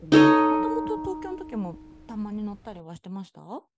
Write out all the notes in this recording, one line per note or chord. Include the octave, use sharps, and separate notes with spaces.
D#4 A4 C#5 D#5